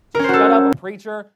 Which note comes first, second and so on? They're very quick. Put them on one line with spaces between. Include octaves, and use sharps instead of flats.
A#4 C#4 C5 F#4 A4